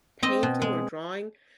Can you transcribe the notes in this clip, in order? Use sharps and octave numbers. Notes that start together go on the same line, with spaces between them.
C4 D#5
B2
G#3